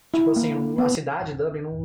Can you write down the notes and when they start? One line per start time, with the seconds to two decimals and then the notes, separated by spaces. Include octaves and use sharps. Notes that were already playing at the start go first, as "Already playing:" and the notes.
0.14 E4
0.36 A#3
0.78 B3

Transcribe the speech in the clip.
Tipo assim, a cidade Dublin não.